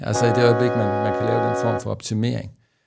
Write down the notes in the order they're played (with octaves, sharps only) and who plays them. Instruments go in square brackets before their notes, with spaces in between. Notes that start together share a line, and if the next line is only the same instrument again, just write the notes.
[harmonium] C#4 F#4 B4 D#5 G#5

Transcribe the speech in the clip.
Altså i det øjeblik, man, man kan lave den form for optimering.